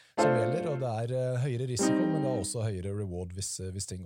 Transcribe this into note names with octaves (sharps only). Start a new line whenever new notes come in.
A3 D4 F4 A4 C5
G3 C4 D#4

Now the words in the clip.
som, gjelder. Og det er eh, høyere risiko, men det er også høyere reward hvis, hvis ting